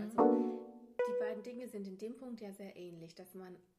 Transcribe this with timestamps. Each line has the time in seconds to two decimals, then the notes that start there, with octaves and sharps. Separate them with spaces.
0.18 A#3 B3 D4 F#4 A4
0.99 B4